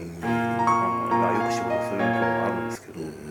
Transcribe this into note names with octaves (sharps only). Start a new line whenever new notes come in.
A#2 A#3 F4
A#5
C#6
A#2 A#3 F4 A#5
G#5
F5
D#5
A#2 A#3 F4 C#5
C#5
A#4